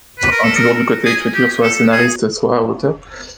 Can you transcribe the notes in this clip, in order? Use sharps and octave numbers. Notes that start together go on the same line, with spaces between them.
B4
A#4
A4
A#4
G#4
G4
A4
G#4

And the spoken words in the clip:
enfin, toujours du côté écriture, soit scénariste, soit auteur.